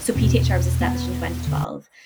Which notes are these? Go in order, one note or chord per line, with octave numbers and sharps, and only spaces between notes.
E2 B2 C4
B3
D3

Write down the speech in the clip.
So PTHR was established in 2012,